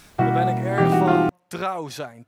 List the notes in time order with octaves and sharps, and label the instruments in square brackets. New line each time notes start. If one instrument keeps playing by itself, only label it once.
[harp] B2 G3 A#3 C#4 E4 [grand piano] F#4
[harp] E3 G#3 C4 D#4 [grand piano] G4
[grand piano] F#4
F4